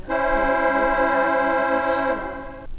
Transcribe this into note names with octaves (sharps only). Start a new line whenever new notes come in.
C#4 E4 C5